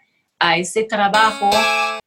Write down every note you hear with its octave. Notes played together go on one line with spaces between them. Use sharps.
C#4
A3 C5 G#5 D6 E6